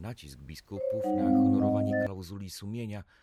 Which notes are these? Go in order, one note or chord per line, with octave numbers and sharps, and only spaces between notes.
C5 C#5
G3 D#4 F#5
G#2 G#3 C4 F5
D#5 F#5
C5 D#5 A6